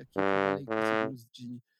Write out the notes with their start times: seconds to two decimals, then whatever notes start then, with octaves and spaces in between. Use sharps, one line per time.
0.17 G2
0.68 A2